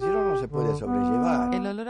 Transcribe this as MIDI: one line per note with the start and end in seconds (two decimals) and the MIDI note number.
0.01 0.39 67
0.49 0.75 50
0.83 1.68 59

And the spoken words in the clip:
si no, no se puede sobrellevar. El olor